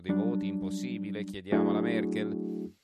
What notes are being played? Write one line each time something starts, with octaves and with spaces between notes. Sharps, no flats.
F#3 G3 D4
F#3 A3 D4 E4 F#4 G#4